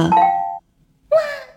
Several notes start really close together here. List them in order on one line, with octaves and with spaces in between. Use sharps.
A5 F5 G5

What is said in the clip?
哇